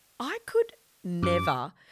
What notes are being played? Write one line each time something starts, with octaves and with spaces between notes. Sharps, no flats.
F#2 D6